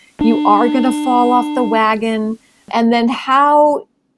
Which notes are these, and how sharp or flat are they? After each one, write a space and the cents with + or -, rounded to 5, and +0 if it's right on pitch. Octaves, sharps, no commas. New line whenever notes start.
D4 +30